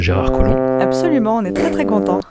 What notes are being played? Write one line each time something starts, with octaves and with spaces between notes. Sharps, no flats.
C3
G2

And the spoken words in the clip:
Gérard Collomb. Absolument, on est très très content.